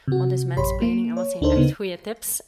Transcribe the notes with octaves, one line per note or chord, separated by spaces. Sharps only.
C3 F#4
A1 F#2 G4 C#5 B5 C6
A#3
C#5
D2 D4 D#4 A4 A#4 C5
C#3 B3 D#4